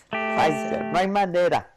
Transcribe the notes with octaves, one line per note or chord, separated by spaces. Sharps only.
A3 G4